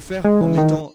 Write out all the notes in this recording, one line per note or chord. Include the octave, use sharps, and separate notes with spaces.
G#3
E3
D#3